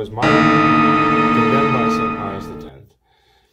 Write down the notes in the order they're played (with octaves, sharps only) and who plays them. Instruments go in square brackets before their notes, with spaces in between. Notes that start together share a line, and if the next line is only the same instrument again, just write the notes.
[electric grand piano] A1 [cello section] D3 A#3 A4 [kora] D#3 [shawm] D#6